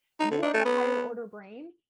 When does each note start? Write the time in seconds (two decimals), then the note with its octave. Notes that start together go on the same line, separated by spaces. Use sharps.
0.20 D#4
0.31 D3
0.42 D4
0.54 A3
0.65 B3